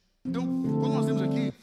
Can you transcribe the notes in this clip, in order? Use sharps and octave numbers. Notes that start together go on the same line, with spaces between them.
F3 C4
D3 A3 A4
G3 C4